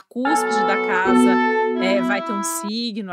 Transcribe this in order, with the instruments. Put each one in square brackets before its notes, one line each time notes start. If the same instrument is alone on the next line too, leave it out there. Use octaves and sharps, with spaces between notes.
[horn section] F#3 B3 A4 [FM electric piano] G#5 F6 A6
[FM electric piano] B3 F#4 [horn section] A4
[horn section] E4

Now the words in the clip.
cúspide da casa é, vai ter um signo